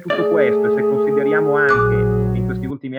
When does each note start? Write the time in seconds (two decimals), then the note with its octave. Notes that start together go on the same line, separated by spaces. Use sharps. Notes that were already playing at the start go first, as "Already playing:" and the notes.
0.10 A3 G#4 D5
1.69 A#1 F#3 D6 F#6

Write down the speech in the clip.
tutto questo e se consideriamo anche che in questi ultimi